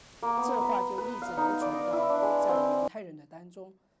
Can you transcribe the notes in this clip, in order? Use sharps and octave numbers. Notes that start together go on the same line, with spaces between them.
A#3
B3
B4
B4
F5
D#4
D5
D#5
E4
D4
G#3
C4